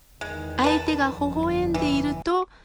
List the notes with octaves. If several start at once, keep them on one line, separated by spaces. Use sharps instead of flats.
E2 D#3 G#3
B4 A5
G1 F2
E3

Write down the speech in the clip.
相手が微笑んでいると、